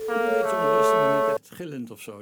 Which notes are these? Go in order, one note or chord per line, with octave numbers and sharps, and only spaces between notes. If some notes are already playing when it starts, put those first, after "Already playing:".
Already playing: A4
A#3 G#4
C#5
A3 G#4
C#5
C#5
C#5
G#4